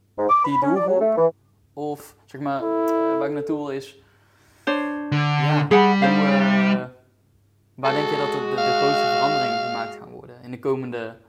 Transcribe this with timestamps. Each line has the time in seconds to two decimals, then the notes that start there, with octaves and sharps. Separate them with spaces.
0.18 G#2
0.29 D6
0.45 B5
0.62 C#4
0.76 D5
0.87 F#3
1.01 A3
1.17 E3
2.61 E4 A4
4.67 D4 C5 C#5
5.12 D3
5.71 G3 G#4 F#5 B5
6.02 D#4 C5 F5
7.85 G#3 F#4 A4
8.58 F5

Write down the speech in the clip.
die doelgroep? Of zeg maar, eh, waar ik naartoe wil is, ja, hoe, eh, waar denk je dat de, de, de grootste veranderingen gemaakt gaan worden in de komende